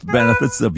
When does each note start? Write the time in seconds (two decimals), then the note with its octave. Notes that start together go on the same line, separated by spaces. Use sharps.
0.08 G#4
0.13 F5
0.19 B4